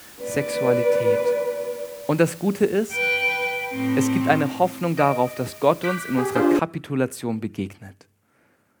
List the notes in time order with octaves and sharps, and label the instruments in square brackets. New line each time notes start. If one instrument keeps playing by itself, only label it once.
[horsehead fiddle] B4 D5
[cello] B4 G5
A2 C4
[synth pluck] D#5 D7
D6 F#6 G6 B6 D7
G4 G#4
D4 F4 G#4 C5